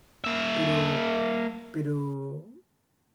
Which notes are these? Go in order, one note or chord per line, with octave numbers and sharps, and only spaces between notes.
A#3 E5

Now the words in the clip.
Pero, pero,